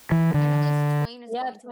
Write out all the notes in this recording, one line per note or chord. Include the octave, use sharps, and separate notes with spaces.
E3
D3